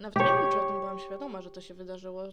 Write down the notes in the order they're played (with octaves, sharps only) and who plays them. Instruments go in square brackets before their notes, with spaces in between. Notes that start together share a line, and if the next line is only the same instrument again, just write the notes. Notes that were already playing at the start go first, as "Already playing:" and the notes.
[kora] G4 C#5